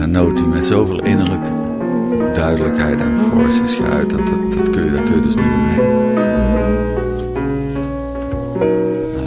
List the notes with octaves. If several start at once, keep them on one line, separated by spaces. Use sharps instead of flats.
F#3
F#4
D#3
C#4
F3
D#4
A#2
A#3
B3
F#3
F#3
F#4
A#3
B2
B2
D#4
G#3
F#4
C#3
C#4
C#4
F#3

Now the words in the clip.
een noot die met zoveel innerlijke duidelijkheid en force is geuit, dat, dat, dat kun je, daar kun je dus niet omheen. Nou,